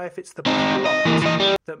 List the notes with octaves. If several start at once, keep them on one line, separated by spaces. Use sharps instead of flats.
C4 D#4
D#5
E3 A#3
E3 D#5
G3